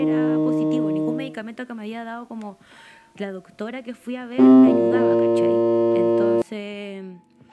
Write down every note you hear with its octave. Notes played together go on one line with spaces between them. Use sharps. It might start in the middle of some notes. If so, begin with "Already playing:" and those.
Already playing: D#3
C3
A#2
A#2